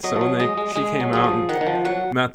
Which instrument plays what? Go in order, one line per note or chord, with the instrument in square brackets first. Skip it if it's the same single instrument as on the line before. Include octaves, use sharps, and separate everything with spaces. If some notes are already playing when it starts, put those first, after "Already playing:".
[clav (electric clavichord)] F#3 [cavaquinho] D#5
[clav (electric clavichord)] F3
F#3
[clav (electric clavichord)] G#3 [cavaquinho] D#5
[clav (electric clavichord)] G#3
[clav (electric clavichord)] G#3 [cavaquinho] G#4
[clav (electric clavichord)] F#3
[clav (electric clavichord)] F#3 [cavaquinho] G#4
[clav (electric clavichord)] F3
[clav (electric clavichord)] D#3 [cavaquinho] F#5
[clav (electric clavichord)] D#3
F3
[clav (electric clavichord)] F#3 [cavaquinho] F#5